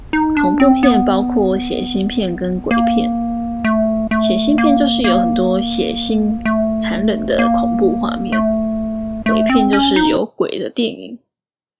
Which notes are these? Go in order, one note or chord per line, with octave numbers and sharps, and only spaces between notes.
D#4
D4
C4
B3
A#3
A3
A3
A#3
A#3
A3
A#3
A3
A3
C4
C#4
D#4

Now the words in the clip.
恐怖片包括血腥片跟鬼片。血腥片就是有很多血腥、残忍的恐怖画面。鬼片就是有鬼的电影。